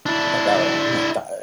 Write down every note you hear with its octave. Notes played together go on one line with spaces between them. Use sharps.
D4 E4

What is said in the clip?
Está cabrón. Está